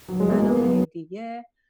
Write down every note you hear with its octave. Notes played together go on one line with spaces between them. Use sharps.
F#3
G#3
A#3
B3
F#3